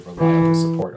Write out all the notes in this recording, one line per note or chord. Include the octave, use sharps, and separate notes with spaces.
E3